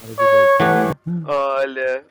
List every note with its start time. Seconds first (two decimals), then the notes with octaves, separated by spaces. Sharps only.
0.19 C#5
0.60 E3 A3 G4 F#5